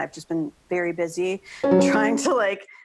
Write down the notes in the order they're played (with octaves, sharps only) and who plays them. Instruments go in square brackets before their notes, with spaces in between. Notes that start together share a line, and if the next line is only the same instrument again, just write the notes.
[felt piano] C#4
F#3
C#4